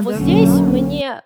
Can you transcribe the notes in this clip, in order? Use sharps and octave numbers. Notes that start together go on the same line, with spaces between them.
B1 D3 F#3 A#3 C#4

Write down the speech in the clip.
вот здесь так? мне,